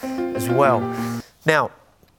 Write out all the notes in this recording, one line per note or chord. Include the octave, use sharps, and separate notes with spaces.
C4
F4
C4
F4
A#2
G4
A#2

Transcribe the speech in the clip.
as well. Now,